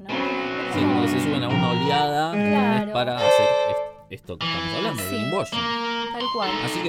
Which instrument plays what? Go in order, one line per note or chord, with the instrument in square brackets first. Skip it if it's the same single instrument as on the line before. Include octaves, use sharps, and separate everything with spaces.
[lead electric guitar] B2 F#3 [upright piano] C4 C#4 B5
[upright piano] G2
[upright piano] A#1 [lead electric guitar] A#4
[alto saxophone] G#3
[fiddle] A4 C5 [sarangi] D5
[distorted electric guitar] E3
E5
A#3
C6
D#4 A4